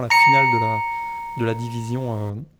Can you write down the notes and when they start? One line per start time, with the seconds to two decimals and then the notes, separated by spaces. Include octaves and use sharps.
0.10 A#5 C#7